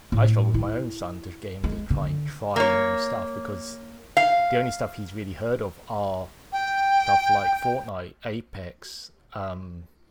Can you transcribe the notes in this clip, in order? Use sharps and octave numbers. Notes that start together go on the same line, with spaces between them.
A2
E4
G#3
D3
A#3 C#5
F5
G5